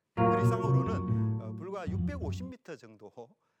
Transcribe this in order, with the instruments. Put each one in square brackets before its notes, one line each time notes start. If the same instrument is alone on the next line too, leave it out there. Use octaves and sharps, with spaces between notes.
[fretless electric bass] A2 [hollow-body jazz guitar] F#3 A#3 F4
[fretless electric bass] A#2
C3
F#2
A2
F#2
F2
F#2